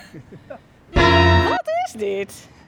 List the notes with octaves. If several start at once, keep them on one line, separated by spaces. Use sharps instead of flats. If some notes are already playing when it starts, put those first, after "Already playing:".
F2 C#3 E4 F4 A#4 E5 A#5